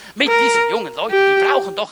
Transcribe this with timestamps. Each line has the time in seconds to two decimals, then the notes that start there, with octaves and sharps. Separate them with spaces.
0.28 A#4
1.11 G4